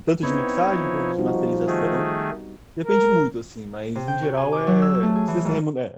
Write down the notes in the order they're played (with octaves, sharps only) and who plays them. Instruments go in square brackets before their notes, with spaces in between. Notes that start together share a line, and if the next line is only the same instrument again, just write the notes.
[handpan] B3 C4 [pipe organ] D#4 E4 C#5
[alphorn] F3
[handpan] G3 D#4 F#4
[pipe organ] D#3 A3 G#4
[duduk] A#4
[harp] C3
G5
F#4
G#5
D6
F#3
E6
A3
G#4
E3
G#2